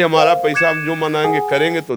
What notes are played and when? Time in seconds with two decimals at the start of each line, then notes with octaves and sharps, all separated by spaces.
0.15 A#4 C5 F5
0.54 D6 F#6 G#6 C#7 E7
1.24 G#4 F#5 G#5 D#6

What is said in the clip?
हमारा पैसा हम जो मनाएँगे, करेंगे तो